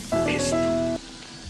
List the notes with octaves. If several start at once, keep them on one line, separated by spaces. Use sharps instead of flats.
E2 B2 E4 E5
D4 D5
C#4 C#5
E4 E5